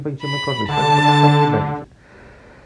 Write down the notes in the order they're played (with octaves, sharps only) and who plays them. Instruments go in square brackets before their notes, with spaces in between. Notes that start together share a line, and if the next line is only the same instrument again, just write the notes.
[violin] B5
[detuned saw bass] D3 [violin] A5